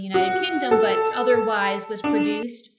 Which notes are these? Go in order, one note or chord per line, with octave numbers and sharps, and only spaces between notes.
F#4
A4
D4